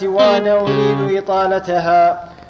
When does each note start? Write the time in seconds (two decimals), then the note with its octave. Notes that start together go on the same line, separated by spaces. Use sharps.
0.19 C4
0.24 A#3 G#4
0.66 C#3 G4